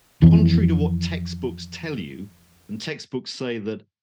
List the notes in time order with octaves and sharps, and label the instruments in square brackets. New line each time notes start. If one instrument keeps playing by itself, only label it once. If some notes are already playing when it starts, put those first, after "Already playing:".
[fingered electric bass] F2 E3